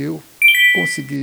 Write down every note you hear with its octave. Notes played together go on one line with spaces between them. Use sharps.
D7
G7
B6